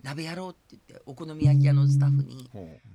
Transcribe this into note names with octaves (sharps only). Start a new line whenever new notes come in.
C#3 D4